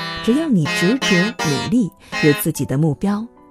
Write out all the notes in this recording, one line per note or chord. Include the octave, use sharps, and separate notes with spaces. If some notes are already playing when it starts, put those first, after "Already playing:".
Already playing: E3 G3
F3 G#3
F3 G#3
G3 A#3
G#3 C4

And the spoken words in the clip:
只要你执着努力，有自己的目标，